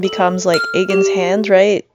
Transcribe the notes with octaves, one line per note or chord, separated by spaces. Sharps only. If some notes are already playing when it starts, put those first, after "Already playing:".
A4
F6
G4